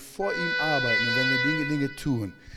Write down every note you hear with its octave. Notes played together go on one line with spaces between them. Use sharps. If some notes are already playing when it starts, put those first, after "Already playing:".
B4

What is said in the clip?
vor ihm arbeiten und wenn wir Dinge, Dinge tun,